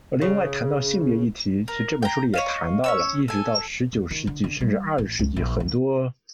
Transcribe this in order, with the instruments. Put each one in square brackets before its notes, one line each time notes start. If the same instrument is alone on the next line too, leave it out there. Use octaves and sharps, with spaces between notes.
[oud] C#3
[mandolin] A#4
G5 A#5
C#5 D#5 F5
C#4 C#5 E6
A4 G#5
[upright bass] E2
D#3
D3
D3
G3
A1
C#2
A#1
D#2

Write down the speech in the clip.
另外，谈到性别议题，其实这本书里也谈到了，一直到十九世纪甚至二十世纪，很多